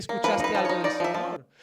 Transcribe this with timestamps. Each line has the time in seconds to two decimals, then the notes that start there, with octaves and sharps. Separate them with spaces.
0.09 A#3
0.24 F3 B4
0.40 D#4 B4
0.55 F3
0.65 C#5
0.69 D#4
0.84 D#4 D5
1.00 F3 E5
1.15 F3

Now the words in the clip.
escuchaste algo del Señor.